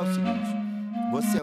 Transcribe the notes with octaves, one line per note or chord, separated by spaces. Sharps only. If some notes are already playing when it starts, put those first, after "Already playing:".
Already playing: F#3
A#3
G#3
A#3
G#3